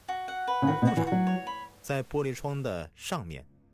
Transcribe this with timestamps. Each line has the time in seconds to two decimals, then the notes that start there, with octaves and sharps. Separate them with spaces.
0.08 F#4
0.28 F#5
0.48 B4
0.62 C#3
0.67 D#3 F#4
0.82 B2
0.87 F#4
0.97 E3
1.07 F#4
1.12 F#3
1.27 C#5
1.47 B5